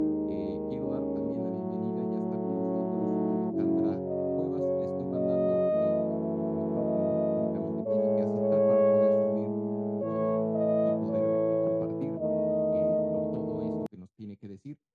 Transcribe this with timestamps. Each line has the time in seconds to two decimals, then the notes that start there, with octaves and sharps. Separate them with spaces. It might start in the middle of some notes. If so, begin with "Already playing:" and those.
Already playing: D#2 D#3 G#3 D#4
0.81 C#4
1.34 A2 F#3 A3
2.43 C#4
2.97 D#4
3.52 F#2 C#3 F#3 E4
4.06 D#5
4.60 C#5
5.13 D#5
5.68 F#2 E3 A3
6.76 D#5
7.84 A2 G#3 C#5
8.39 C#5
10.02 A2 E3 A3 C#5
10.55 D#5
11.09 C#5
12.18 E2 D#3 A3 D#5